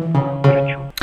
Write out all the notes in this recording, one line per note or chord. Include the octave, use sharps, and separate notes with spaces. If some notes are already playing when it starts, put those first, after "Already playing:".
Already playing: E3
C#3
C#3